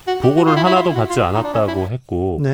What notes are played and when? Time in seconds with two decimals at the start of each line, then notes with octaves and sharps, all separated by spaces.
0.07 F#4
0.23 G4
0.37 F#4
0.47 F4
0.56 E4
0.66 E4
0.75 F4
0.95 F#4
1.10 F4
1.35 D#4
1.44 D4
1.54 C#4
1.68 E4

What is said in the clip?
보고를 하나도 받지 않았다고 했고 네.